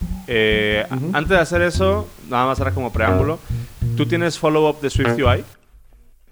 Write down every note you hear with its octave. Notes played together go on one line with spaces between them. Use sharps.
F3
F#3
F3
F#3
F3
F3
D#3
F#2
F2
F#2
F2
F#2
A2
A#2
A#2
A2
A#2
F#2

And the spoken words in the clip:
Eh. Antes de hacer eso, nada más era como preámbulo. ¿Tú tienes follow-up de Swift UI?